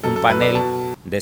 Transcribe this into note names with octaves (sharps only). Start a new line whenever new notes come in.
F#2 A4
A4
F#2 B4
D5
B2 A5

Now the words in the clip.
un panel de